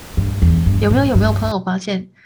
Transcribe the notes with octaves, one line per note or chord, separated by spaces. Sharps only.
G2
E2
G2
A2
G2